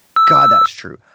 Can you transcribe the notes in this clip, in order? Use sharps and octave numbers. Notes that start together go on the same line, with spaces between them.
E6